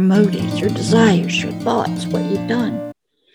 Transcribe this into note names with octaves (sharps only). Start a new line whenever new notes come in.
F3 D4
D#4
D4
A2 D#4
D4
A2 D#4
D4
D#4
F3 D4
D#4
D4
F3 D#4
D4
D#4
A2 D4
D#4
A2 D4
D#4
D4
F3 D#4
D4
D#4
F3 D4
A#2
A#2